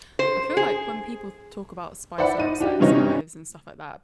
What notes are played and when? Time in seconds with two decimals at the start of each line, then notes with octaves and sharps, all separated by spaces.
0.19 C5
0.57 G#4
2.18 C5 D5 E5 F#5 B5
2.38 D#4 D#7
2.60 D4 F#4 G4
2.80 G2 C3 E3 C4 C#4 D#4